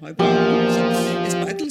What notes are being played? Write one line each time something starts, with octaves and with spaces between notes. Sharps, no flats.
A#1 E2 F3 A#3 G4 D6